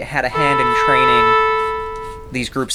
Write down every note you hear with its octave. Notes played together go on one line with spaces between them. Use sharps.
A4 B5